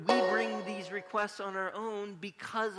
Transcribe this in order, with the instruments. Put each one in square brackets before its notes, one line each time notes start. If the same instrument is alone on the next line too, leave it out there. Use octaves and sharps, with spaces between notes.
[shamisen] F#4 C#5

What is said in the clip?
we bring these requests on our own because